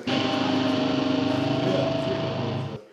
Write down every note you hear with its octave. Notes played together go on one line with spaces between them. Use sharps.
C3 D#3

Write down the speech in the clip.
Kein Vertrag gehabt, war einfach immer da. Ja, Das ist Tour.